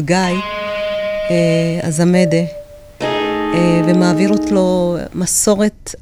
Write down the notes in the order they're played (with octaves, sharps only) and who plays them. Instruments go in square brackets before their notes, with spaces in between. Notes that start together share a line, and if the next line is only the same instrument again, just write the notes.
[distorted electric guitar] D#5 C6
[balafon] D5
[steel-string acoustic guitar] A3 D#4 G#4